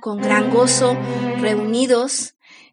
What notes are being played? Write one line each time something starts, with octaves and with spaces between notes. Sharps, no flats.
C3 G#3 B3 C4
C4
B3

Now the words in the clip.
con gran gozo, reunidos,